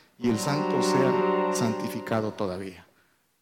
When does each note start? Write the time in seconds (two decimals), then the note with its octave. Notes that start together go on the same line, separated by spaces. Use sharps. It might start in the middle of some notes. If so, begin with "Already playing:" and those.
0.24 F#3 G3 D4 G4 C5 A#5